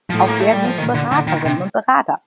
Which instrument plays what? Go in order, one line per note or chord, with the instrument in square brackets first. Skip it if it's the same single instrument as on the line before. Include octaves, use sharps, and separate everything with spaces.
[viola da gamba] A2 [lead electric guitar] F3
[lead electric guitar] A#3
A3
G3
F3
[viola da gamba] A#2 [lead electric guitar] D#3
[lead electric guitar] D3
D3
D#3
C3